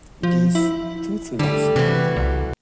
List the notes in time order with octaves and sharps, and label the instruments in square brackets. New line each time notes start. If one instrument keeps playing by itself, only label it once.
[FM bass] F3
E4
[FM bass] D3 [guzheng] G3 A3
[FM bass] C3 [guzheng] E3 F#4
[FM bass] C2